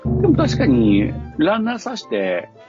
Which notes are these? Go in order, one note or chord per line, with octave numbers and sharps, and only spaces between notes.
D2 B2 A#3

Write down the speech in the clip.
も確かに、ランナーさして、